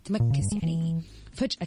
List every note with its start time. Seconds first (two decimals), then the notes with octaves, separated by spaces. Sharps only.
0.20 A#2
0.30 C#3
0.41 G2
0.52 G#3
0.62 E3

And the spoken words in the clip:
تmix يعني فجأة